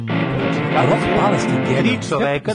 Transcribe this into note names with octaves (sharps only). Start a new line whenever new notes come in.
E3 G3 A#3 C#4
C3
E3 G3 A#3 C#4
D3
F3 A3 C4 F4
D3
F3 A3 C4 F4
C3
F3 A3 D4
C3
F3 A3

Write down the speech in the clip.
nikad. Znači, kako Rock Palast je genijalno. Tri čoveka